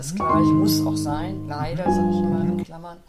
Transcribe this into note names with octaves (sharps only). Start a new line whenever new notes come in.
C#6
G#2 D#3 C6
G2 F3 G#5